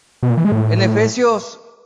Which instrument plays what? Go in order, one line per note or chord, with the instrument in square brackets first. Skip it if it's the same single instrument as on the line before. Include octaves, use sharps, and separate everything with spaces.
[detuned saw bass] B2
A#2
E3
G#3
A2